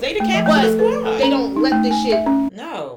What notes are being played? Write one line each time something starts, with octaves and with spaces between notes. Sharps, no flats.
A3
F3
A3
A4
B4
A4
C#4
D#4
A3
G#5
E5
C#4